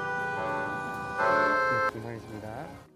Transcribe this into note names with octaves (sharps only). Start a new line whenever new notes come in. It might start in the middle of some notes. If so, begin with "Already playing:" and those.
Already playing: G4 B4
F#3 A3 D4
F#3 A3 D4 A4 C5